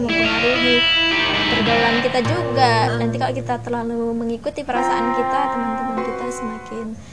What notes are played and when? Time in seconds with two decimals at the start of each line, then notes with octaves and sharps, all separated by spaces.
0.09 E4
0.24 D#5 F5
0.55 E4
1.11 D#3 G4
1.34 G#2 E4
1.66 D3 C4
2.25 A#2
4.75 C4 F4 G5 A#5
5.97 F#4 B4 C6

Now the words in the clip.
mempengaruhi pergaulan kita juga nanti kalau kita terlalu mengikuti perasaan kita teman-teman kita semakin